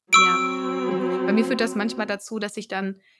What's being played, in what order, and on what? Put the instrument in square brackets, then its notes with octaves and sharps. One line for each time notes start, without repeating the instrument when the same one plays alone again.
[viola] F#3 C4 [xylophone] C#6 E6 D7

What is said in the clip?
Ja. Bei mir führt das manchmal dazu, dass ich dann